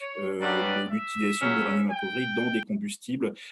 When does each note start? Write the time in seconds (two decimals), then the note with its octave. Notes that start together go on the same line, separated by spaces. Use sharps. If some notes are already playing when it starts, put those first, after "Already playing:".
Already playing: C#5
0.40 G2 F#3 B3 D4 D5
0.91 E5
1.40 C#3 F#3 C#4
1.90 G5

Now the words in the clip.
euh, l'utilisation de l'uranium appauvri dans des combustibles